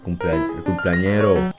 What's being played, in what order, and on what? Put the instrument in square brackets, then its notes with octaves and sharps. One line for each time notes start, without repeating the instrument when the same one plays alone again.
[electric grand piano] A#4
E4
G#4
D4
F6
A#6
G2
C#5
F#3